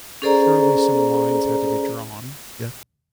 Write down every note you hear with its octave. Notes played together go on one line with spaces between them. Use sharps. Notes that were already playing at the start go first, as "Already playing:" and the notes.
C#4 G#4 A4 C5 D5 A#5